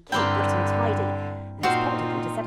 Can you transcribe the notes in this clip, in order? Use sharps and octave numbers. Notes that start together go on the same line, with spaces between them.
G2 D3 A#3 C4 E4 G4 B4 G5
A#2 C4 D#4 F4 F#4 C5 F5